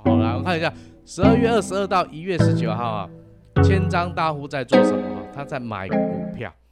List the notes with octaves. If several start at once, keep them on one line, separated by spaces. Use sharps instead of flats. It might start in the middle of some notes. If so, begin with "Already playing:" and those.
G2 D#3 F#3 B3 E4
F2 D3 G3 C4 E4
A2 E3 G3
F#2 C#3 E3
G3 B3 D#4 G#4 C5
D3 F3 G#3 C4